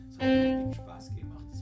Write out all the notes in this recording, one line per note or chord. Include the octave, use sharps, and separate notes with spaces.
C4